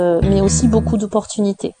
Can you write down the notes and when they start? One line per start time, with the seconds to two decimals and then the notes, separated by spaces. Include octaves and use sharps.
0.22 C#2 D#3
0.42 D#2 E3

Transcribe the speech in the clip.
mais aussi beaucoup d'opportunités.